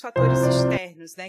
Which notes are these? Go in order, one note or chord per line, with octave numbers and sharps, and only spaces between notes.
C2 C3 F3 C5
D5